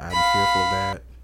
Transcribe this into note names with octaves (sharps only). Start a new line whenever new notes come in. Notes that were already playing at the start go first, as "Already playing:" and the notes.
F5 B5